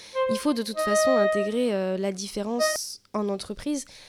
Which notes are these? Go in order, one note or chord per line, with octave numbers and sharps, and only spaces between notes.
C5
D#5
D#5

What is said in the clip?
il faut de toute façon intégrer la différence en entreprise